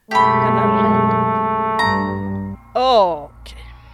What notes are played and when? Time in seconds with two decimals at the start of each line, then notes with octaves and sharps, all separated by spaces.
0.11 B1 F#2 G#3 A3 G4 B5
1.79 G2 A#5